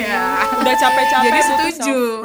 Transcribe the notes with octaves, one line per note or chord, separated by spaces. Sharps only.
A4
A5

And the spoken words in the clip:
Iya. Udah capek-capek Jadi setuju.